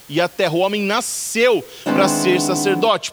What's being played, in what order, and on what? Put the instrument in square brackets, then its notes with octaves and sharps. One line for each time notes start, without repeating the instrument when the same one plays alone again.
[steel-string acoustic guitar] D#3 G#3 B3 C4 D4 E4